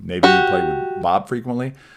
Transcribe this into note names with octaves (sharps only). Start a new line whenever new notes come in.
F#4 G4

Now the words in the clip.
Maybe you play with Bob frequently,